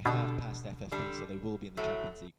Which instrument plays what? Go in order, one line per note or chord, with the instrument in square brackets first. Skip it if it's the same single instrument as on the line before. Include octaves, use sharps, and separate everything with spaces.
[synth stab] B2 [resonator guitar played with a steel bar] D3 G3 D4
[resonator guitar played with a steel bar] D3 G3 D4
A2 F#3 A3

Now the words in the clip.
have passed FFP, so they will be in the Champions League